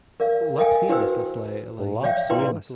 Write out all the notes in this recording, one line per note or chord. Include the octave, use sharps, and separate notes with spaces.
A#4 D5 F5
A4 A#4 D#5 F5 G5 G#5
E4 F#4 B4 C5 G5 E6
C#5 D5 E5 F5 G5
E4 B4 D5 G5 A#5 C6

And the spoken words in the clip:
labs iemesls, lai. lai Labs iet- iemesls.